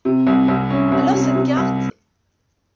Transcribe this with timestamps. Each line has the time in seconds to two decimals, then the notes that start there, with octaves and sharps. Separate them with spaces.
0.05 C3
0.27 C2
0.48 C2
0.70 C#4
0.92 C2
1.14 C3
1.35 C3
1.57 C2